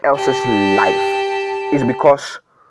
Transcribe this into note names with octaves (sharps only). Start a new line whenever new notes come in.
G4 A5